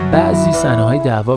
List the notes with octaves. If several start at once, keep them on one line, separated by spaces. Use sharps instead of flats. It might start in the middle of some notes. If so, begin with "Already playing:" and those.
Already playing: F#2 F#3
E4
E4
E2 E3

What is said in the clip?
بعضی صحنه های دعوا